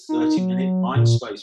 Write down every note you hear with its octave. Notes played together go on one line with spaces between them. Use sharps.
D#4
F#3
A#2